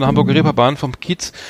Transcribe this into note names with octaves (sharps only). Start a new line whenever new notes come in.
B2 F3 F#3 A3